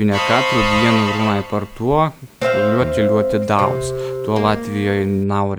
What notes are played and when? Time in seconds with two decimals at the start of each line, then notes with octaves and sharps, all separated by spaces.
0.13 C5 D#5 F5 A5 B5 C#6
2.41 C4 C5 E5 F5
3.59 C3
4.36 A#3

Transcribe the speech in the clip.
viņa katru dienu runāja par to ļoti, mhm. ļoti daudz. To Latvijoje nav